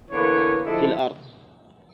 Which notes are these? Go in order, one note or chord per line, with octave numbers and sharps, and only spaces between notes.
D3 E3 A#3 B3 B4 C#5
D3 F3 G#3 E4 A4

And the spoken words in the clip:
في الأرض